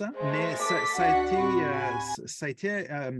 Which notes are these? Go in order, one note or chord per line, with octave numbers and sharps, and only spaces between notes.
G#3 A3 C5
A4 D6 B6
D2 D4 F#4 D#5 F#5 G#6
A2 C4 F#4 G4 B5
G#5